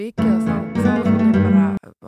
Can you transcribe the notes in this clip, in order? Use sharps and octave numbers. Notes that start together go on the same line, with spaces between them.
E2 C#3 E3 A3
E2 C#3 E3
G2 D#3 A#3
B3
A#3
G2 D#3 A3
A3
G2 D#3 G3